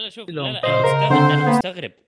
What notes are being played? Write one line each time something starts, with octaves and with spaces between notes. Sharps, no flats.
A#2 C5 D#5
C#3 A#4
D3 C4 A4 C5 F#5
A#3 B3